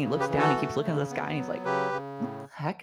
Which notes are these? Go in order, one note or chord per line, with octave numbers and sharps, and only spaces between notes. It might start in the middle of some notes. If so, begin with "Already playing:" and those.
C#3
G4 B4
E3
F#4 A4
A3
C#3
B3
F#3
C#3 G4 B4
C#3
A2